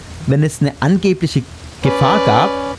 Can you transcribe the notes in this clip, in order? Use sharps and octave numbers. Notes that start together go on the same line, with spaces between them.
C#4 B4 D5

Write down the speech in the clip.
wenn es eine angebliche Gefahr gab,